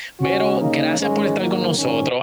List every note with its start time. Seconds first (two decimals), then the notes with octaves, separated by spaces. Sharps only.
0.20 D#2 C#3 C#4 F#4
0.60 A#3 D#4
0.99 G#2 D#3 G#3 C#4
1.39 F#3 A#3
1.79 G#2 D#3 C#4